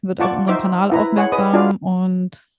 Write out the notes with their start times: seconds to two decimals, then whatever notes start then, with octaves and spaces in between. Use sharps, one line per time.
0.19 F4 D5 F#5 A5 C#6 D6
0.48 D#4 C5 E5 D6
0.91 E4 B4 A#5
1.16 G#4 C#5 F#5
1.32 G#4 B4 D#5 D#6
1.53 D4 F4 F#4 G#4 D5 F5